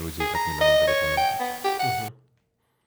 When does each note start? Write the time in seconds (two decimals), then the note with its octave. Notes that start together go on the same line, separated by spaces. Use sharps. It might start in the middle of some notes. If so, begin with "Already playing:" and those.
0.20 G#4
0.35 A#5
0.61 D#5
0.87 C#5
1.17 G5
1.40 B3
1.64 G4
1.79 F#5